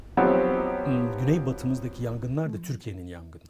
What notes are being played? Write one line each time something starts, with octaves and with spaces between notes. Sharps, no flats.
F3 F#3 B3 C4 D#4 G4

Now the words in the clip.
güneybatımızdaki yangınlar da Türkiye'nin yangını.